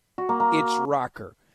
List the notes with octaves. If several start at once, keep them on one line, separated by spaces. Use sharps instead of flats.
F#4
A#3
A#3